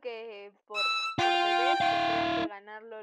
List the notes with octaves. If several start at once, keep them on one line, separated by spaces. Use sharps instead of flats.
E6
F4 G5
E4 F5